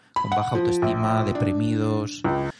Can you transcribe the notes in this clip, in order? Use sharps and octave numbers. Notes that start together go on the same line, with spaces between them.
B5
F#5
F3
A#1
D4
C#2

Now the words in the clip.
con baja autoestima, deprimidos,